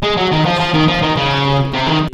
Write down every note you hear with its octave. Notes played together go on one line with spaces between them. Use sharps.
G#3
F#3
D#3
F3
F3
D#3
F3
D#3
C#3
C3
D#3